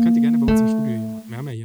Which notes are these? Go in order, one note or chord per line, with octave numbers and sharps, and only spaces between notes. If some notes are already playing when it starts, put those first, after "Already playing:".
Already playing: A#3
A3